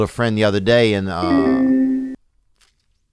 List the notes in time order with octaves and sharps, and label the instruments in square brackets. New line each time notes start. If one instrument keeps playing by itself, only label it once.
[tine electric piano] E4
C#4
G4
C4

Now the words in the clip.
a friend the other day and uh